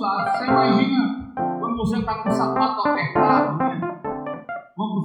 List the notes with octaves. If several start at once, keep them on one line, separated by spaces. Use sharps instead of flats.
F5
G5
F5
C3 A3 C4 F5
D3 F3 A3 C4 G5
C3 A3 C4 D5
C4
D4
D3 A3 C4 F4
C4
D4
C4
F4
D3 A3 C4 A4
D5
F5